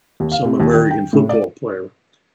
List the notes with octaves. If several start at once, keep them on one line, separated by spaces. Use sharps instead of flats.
D#2
F5
C3
D#2
D#3
G5
A2
D5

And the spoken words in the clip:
some American football player